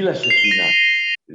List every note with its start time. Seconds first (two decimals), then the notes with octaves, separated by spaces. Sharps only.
0.23 F7
0.30 C7
0.37 G7
0.44 D#7
0.51 A#6